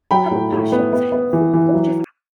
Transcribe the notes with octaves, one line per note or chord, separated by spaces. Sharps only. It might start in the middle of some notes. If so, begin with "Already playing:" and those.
F#3 G5 B5
A2
A2
B3
B3
B3
E3
E3
F#3